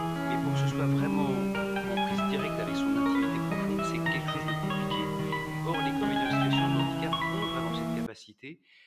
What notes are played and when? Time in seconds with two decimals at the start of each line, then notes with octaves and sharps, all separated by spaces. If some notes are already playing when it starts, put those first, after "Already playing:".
Already playing: E3 G#4
0.16 C#4
0.43 C#3
0.72 C#3
1.00 G3
1.27 G3
1.55 G3 A#4
1.76 G5
1.84 G3
1.97 G#5
2.11 G3
2.18 E5
2.39 E3 D#5
2.67 C#4
2.96 C#4
3.06 A#4
3.15 B4
3.23 E3 C#5
3.50 G3 D#5
3.79 E3 E5
4.06 D#3 A#5
4.28 D#5
4.35 D#3
4.48 D#5
4.63 G3
4.70 C#5
4.90 D#3 B5
5.19 D#3
5.32 B5
5.47 D#3
5.74 C#4 G#5
6.03 G#3
6.16 G#5
6.25 G5
6.30 C#3 E5
6.41 G5
6.53 A#5
6.58 E3 G#5
6.79 A#5
6.86 E3
7.13 E3 C#6
7.22 B5
7.42 E3 C#6
7.70 A#3